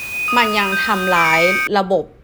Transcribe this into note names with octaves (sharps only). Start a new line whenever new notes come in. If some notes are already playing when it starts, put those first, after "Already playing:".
Already playing: D#7
D#6
G6
D#6 D7
C#7
D7
C#7